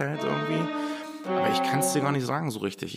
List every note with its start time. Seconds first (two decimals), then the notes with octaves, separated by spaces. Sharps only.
0.15 A3 D#4
0.29 A#3
0.34 A3
0.52 D4
0.70 D4
1.25 F#3 C4
1.89 C4
1.98 D4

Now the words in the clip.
halt irgendwie. Aber ich kann es dir gar nicht sagen so richtig.